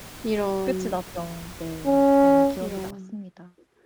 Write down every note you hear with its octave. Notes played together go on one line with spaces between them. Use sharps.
C#4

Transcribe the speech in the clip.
끝이 이런, 났던 네, 그런 기억이 이런. 났습니다.